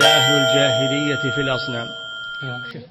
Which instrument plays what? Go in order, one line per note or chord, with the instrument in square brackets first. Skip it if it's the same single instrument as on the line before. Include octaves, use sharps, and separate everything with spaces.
[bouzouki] A#4 E5 G5 [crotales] F6 G7